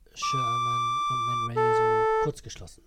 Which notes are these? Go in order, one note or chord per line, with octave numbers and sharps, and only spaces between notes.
D6
A4